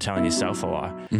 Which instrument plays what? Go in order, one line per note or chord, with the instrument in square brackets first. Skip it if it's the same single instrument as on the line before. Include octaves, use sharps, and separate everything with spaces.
[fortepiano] B2 E4
F#3